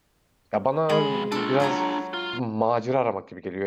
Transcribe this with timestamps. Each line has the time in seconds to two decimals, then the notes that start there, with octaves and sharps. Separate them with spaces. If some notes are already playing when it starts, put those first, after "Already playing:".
0.89 F2 G#3 B5
1.32 D4 F4 A4
1.60 F#3 C#5 A#5
2.14 F4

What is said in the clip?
ya bana biraz macera aramak gibi geliyor.